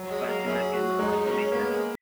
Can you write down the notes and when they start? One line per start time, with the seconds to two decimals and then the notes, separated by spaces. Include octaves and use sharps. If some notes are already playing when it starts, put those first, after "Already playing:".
Already playing: F#3
0.11 G#3
0.29 A#3
0.46 F#3 C#4 E4 G#4
0.73 F#4
0.99 G#3 D#4
1.26 F#3 A#3 C#4
1.52 A#3 B3
1.70 G#3